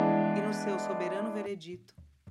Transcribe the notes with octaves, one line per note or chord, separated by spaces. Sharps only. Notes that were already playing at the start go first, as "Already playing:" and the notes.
Already playing: E3 G#3 B3 D4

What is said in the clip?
e no seu soberano veredito,